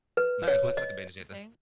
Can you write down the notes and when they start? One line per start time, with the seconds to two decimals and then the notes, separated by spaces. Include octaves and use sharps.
0.17 B4
0.48 C#5
0.77 D#5